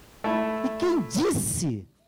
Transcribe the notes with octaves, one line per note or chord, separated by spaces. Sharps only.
A3 E4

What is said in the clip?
E quem disse